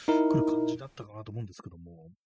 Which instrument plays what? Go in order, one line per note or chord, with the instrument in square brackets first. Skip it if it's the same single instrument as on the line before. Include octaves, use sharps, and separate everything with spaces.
[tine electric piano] D#4 E4 A#4